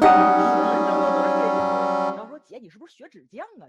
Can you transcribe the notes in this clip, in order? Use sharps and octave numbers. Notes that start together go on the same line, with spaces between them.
F#3 G3 C#4 D#4 G4 D#5 F#5 D#6